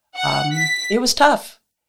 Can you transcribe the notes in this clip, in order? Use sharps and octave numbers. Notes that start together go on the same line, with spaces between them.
F#5
B6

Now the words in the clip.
Um, it was tough,